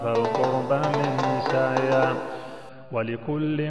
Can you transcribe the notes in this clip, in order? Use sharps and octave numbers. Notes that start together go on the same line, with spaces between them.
A#3
A3
G3
F3
G3
A3
G3
F3
G3
D3
E3
C#3
F3
E3